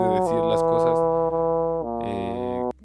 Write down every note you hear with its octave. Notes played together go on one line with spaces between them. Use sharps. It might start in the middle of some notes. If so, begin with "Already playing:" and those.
Already playing: F#3
E3
E3
A#2
B2